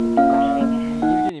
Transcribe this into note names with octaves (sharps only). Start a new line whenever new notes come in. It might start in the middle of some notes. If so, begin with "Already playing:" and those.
Already playing: A#3 F4
C#4 F5
A#3
D#4 F#5